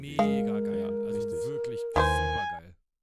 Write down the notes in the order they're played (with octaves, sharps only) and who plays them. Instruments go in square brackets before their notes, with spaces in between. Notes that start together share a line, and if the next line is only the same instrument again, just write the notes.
[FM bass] G#3 [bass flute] A#4 [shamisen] F5
[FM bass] D#2 [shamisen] E3 E4 C5 [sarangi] G#5